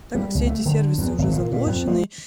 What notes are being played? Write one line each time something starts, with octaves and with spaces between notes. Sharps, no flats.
G3
C#2
A3
D3
E2
G#1
A#2
A#2
F2
F3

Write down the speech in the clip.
Так как все эти сервисы уже заблочены,